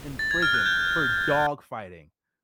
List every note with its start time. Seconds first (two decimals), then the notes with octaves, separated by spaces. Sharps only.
0.19 A6
0.31 G#6
0.42 F6
0.54 F#6
0.66 G6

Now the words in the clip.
in prison for dog fighting.